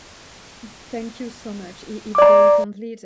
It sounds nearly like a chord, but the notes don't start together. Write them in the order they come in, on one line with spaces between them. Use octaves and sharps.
D6 D5 A#5